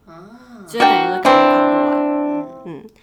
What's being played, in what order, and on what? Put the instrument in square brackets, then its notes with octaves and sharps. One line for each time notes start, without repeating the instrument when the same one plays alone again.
[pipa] A#3 D4 G5 [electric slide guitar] F#4
[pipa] E3 C4 [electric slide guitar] D4